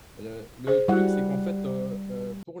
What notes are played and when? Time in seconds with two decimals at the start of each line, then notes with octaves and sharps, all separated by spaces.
0.67 G#4 C5
0.88 G3 E4 F#4 F#5